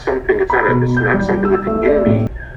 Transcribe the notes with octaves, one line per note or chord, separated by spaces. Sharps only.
B5
B2
G6
G3
G4
E6
A3
D5
A2